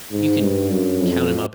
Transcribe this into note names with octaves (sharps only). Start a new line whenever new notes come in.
G#2
G2
F#2
F2